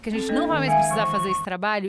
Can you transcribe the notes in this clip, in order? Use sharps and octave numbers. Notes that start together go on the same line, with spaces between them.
C4 A4
A#3 D4 D#5
D#3
G#3 E5 F5 G#5
E3 G#3 C#6